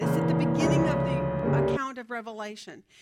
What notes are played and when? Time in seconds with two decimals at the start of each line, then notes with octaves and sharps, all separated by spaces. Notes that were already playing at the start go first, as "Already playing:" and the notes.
Already playing: E1 E2 C#3 E3 A#3
0.60 D2 C#3 F3
1.43 D2 C#3 G3 A#3